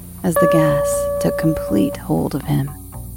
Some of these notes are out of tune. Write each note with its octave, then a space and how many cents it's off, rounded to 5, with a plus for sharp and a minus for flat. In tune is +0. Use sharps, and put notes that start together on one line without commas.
D5 -45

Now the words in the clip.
as the gas took complete hold of him.